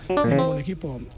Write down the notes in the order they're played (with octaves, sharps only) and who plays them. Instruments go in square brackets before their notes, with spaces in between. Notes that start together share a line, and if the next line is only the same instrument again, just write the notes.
[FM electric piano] F#3
D4
A#2
C#3
C4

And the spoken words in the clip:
en un buen equipo.